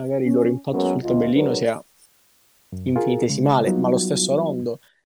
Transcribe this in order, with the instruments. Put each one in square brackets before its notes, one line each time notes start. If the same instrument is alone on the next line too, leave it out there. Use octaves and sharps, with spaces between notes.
[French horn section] C#4
F#2 F#3 G#3 A#3 B3 C#4
D2 F4 D#5
F#3 G#3 D4 A#4 B4
[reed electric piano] F#2
F4 G#4 A#4
C#3 G#3
F#3 G3 B3 D#4 F4 F#4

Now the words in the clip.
magari il loro impatto sul tabellino sia infinitesimale. Ma lo stesso Rondo,